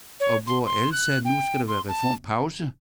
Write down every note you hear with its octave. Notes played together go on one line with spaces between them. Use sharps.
C#5
C6
C6
F#6
G5
C6
A5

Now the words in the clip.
og hvor alle sagde, at nu skal der være reformpause,